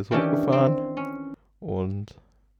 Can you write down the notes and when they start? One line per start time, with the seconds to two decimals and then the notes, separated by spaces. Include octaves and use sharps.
0.11 D#3 E3 C#4 D4 G4
0.52 C4
0.97 C#4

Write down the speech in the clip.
ist hochgefahren und